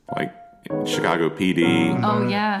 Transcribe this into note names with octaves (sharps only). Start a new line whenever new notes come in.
F5
D#3 G#3 B3 C#5
A#4
B4
B4
A#2 F#3 A#3 C#4 A#4
B4